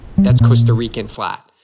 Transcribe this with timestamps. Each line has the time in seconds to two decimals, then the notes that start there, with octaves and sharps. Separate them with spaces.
0.18 G3
0.29 B2
0.41 A#2